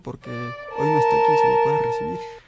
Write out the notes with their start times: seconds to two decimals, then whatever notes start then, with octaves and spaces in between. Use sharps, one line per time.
0.25 D5
0.71 A#4 A5